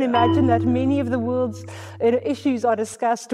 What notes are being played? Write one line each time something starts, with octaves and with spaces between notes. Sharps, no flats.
G2 E4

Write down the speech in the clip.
yeah. imagine that many of the world's issues are discussed